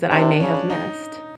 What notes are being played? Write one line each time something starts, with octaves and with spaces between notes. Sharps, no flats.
C3 D4
C#3 C#4
D4
D#4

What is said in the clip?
that I may have missed.